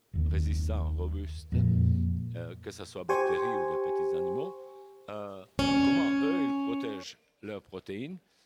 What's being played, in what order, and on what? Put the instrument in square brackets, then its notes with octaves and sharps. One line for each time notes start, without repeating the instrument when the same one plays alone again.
[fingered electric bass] F#1 D#2 D#3
F2 A#2
[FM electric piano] G4 C5 G#5 C#6
[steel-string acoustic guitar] C#4